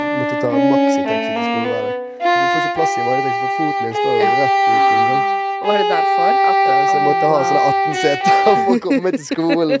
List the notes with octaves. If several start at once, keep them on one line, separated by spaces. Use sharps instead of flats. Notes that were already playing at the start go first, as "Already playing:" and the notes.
Already playing: D4
C#4
A3
A#3
B3
F4
G4
G#4
G4
G#4
G4
G4
F#4
G4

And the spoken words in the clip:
Måtte ta maxitaxi til skole hver dag. Du får ikke plass i en vanlig taxi, for foten din står jo rett ut. ikke sant? Var det derfor? At, Ja, så jeg Oh, måtte ha sånne 18 seter for å komme til skolen